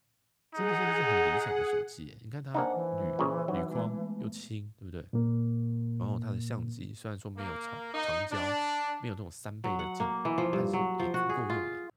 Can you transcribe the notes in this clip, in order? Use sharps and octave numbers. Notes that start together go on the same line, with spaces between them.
D#4 G#4 F#5
A#3 D4 D#4 C5 F#5 G#5
E3
A#2 C#3
F#3 D#4
G#3 A3 B3
A#2 A#3
A#3
D#4
D4
F#3
F#5
A#3
E3
F3
G2
F#3
F3
F#4
G#4
F4